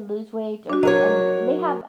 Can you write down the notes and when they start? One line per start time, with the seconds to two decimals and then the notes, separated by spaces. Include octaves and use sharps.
0.70 D4 F#4
0.83 F#3 A#4 C#5 D#5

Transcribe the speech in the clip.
lose weight, or and they have